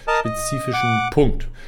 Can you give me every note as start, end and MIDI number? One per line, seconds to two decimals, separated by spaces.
0.08 0.20 70
0.08 0.20 75
0.08 0.20 81
0.25 0.73 75
0.73 1.08 78
0.73 1.08 86